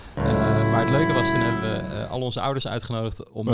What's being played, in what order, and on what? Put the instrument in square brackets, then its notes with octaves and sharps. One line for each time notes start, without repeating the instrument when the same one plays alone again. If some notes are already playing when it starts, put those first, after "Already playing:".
[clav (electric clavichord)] C#2 A2 [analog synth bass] F#3 [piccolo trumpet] E4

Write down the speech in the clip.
Eh, maar het leuke was, toen hebben we eh, al onze ouders uitgenodigd om Ja.